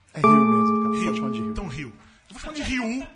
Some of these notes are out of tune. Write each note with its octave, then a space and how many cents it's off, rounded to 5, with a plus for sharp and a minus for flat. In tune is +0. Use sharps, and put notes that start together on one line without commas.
A3 +0 G#4 +0 D6 +0